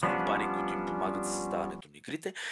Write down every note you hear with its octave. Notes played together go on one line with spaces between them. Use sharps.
F3 G3 B3 C#4 D4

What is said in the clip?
компании, които им помагат за създаването на игрите.